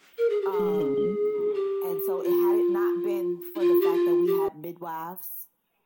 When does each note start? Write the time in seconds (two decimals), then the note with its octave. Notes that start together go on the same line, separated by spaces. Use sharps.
0.18 A#4
0.30 G#4
0.42 G4
0.52 G#4
1.54 G4
2.24 F4
3.55 E4
3.59 F4
3.81 G4
3.94 F4
4.27 G4